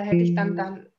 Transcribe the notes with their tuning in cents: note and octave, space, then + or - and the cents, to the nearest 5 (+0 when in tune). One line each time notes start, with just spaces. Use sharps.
F3 -25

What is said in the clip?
hätte ich dann, dann